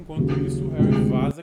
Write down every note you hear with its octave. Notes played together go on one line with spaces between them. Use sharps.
D#2 C#3 F#3
D2 C3 F3 G#3 C4